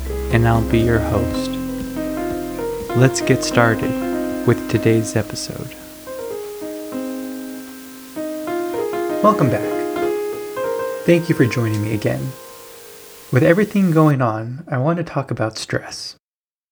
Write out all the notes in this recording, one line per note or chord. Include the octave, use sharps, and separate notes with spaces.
G#4
F4
C4
D#4
D#4
C4
C4
D#4
F4
A#4
F4
D#4
C4
C4
F4
D#4
D#4
D#4
C5
A#4
G#4
D#4
C4
D#4
F4
A#4
G#4
F4
D#4
G#4
D#4
G#4
F4
F4
G#4
G#4
C5
A#4
C5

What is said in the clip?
and I'll be your host. Let's get started with today's episode. Welcome back. Thank you for joining me again. With everything going on, I want to talk about stress.